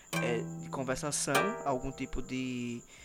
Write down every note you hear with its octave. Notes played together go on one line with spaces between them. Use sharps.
E2 G5
G4 A#4 D5 E5 G5 G#5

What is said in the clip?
é, de conversação, algum tipo de,